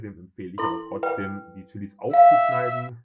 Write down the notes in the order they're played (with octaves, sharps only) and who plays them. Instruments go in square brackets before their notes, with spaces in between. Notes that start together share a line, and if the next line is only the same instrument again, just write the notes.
[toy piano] E4 A4 C6
B4 G5
[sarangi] E5 [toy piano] F5